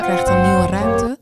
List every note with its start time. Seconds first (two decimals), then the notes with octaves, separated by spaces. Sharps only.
0.01 C4 F4 F#5
0.26 G1 G2 G#3 C5
0.57 G#1 F#2
0.81 A#3 G4 C#5